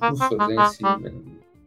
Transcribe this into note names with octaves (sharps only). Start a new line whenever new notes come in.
A#3
C4
G#3
G#3
G3